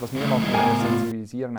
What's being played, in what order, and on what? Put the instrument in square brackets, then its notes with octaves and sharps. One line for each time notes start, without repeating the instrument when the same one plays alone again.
[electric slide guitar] C#3 E3 A3
G3 E4 D#5
[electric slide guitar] A2 B3 [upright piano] A#4 G5 G#5
[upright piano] F4